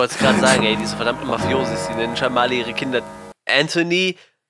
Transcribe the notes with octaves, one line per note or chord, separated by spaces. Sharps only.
A#1 G#2 D#3 G#3 C#4
G#1 F#2 D#3 F#3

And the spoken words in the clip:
wollte es gerade sagen, ey, diese verdammten Mafiosis, die nennen scheinbar alle ihre Kinder Anthony,